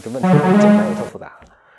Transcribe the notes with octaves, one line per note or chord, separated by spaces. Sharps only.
F#3
D3
F#3
G#3